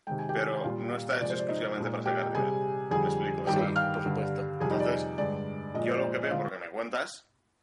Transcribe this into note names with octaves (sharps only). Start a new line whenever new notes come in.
C3 D#3 G#3 G5
G#5
G4 G5
A#2 G3 F4 F5
C3 F3 G#3 D5
C5
D5
D#4 D#5
A#2 G#3
G4 G5
G5
C3 G3 G#4 G#5
F2 D3 G3 G#4 G#5
G2 D#3 G3 G4 G5
F5 F6
G2 D3 G3
F2 C3 G3 G#4 G#5
D#4 D#5
D5
G2 D3 G#3 D5
A#2 F3 G#3 D#5
D5
C5
D5
D#5
D3 G#3 F4 F5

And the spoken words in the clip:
pero no está hecho exclusivamente para sacar dinero. Me explico, ¿verdad? Sí, por supuesto. Entonces, yo lo que veo, por lo que me cuentas,